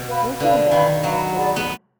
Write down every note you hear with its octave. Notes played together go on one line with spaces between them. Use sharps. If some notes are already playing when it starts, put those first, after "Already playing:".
Already playing: B2
B4 F5 B5
D3 B4 F5 B5
D#3 B4 F5 B5
F#3 B4 F5 B5
G#4 D5 F#5 B5
B3